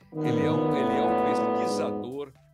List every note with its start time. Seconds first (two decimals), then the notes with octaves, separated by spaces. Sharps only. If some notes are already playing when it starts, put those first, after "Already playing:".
0.13 A#2 D#3 F#3 B3 D4
0.75 A2
1.37 A2
1.69 G#2